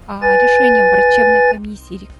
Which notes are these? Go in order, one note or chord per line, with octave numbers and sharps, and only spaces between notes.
B4 G#5 A6